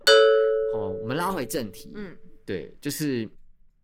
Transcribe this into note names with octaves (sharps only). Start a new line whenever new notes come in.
A4 C#5 F#6